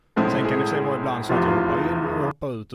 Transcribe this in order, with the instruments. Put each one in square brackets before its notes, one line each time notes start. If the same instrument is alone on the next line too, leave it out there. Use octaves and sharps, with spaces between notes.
[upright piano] B1 A2 G#3 C4 E4 [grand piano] A4
[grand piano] G#4
G#4
[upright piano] F1 E2 C3 F3 [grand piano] F4
[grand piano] F4
G#4
G#4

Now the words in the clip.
Sen kan det sig vara ibland så att jag hoppar in och jag hoppar ut